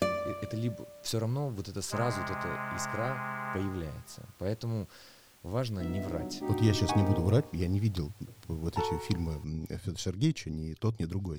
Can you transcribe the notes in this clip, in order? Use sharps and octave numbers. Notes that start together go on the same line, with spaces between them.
D5
C3 G#3
G1 G3 B3 D#4 E5
F#3
D2 D#4 F#4 G4
D3 F3 A#3 F#5 G#5 C#6
F#4 A4 A5 A#5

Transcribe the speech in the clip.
э, это либо все равно вот это сразу вот эта искра появляется. Поэтому важно не врать. Вот я сейчас не буду врать, я не видел вот эти фильмы Федора Сергеевича, ни тот, ни другой.